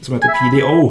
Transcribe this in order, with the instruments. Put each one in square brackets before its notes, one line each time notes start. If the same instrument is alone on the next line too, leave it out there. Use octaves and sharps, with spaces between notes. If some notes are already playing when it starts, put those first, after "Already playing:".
[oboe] G#5
E5
B5